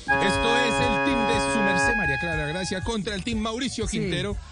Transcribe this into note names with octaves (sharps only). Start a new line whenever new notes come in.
C#3 G#5